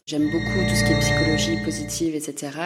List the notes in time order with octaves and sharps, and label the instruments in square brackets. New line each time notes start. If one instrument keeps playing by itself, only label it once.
[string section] A#1 G#2 D3 A#6 C7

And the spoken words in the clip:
J'aime beaucoup tout ce qui est psychologie positive, etc.